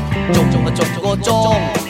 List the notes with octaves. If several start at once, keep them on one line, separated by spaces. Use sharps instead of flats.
G3
F3
C3
A#2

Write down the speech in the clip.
逐逐逐個裝，